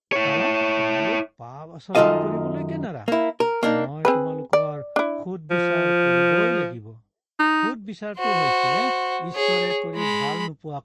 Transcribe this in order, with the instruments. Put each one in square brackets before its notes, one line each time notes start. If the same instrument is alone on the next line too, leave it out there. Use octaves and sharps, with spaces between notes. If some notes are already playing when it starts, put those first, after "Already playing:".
[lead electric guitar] E4 C#5
[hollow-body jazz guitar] F#2 D#3 F4 A4 D#5 F5
A#3 E4
A#4
A#3 D4 D#4
[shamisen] C4 G#4 B4
D5
D4 E4
[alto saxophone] F3
D#4
[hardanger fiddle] F#4 C5
G#4 C#5
G#3 B5